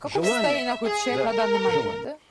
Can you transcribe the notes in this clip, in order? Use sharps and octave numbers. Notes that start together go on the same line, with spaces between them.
E5
G#4
A#4